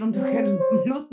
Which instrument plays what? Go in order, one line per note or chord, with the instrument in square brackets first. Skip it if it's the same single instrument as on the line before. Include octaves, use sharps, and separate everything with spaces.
[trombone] C4 [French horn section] C#5
[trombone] C5